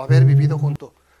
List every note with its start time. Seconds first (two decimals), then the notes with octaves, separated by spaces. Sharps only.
0.09 C3
0.26 C#3
0.42 D3